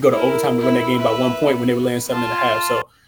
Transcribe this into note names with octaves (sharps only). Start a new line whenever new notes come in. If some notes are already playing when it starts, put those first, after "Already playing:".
E4 A#4
E4
B4 E5
B3
F4 A5